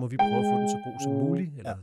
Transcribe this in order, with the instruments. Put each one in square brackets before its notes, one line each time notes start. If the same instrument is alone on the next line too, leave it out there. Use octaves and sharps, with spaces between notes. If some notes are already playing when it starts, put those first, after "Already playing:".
[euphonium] G#3 [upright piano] G5
[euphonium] C#3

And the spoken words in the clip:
må vi prøve at få den så god som muligt, eller ja.